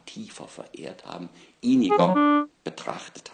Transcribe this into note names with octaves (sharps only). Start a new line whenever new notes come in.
G#4
F3
F#3
D4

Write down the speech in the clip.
tiefer verehrt haben, inniger betrachtet